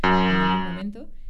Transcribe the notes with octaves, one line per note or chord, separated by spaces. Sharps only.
F#2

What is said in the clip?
en algún momento.